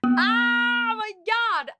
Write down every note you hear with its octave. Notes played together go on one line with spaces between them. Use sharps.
B3